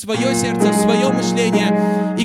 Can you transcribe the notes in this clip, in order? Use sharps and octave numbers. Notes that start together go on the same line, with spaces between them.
A#2 F#3
G#3 D#4 G#4
A#2
G#3 D#4 G#4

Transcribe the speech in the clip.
свое сердце, в свое мышление, и